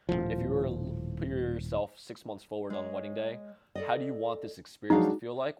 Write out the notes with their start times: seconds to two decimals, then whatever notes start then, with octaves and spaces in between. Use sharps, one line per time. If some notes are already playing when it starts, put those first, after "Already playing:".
0.09 D#1 C2 A2 F3
2.70 G#3 C#5
3.75 A4 D5 D#5
4.90 F3 F#3 G#3 D4 D#4 F#4 F5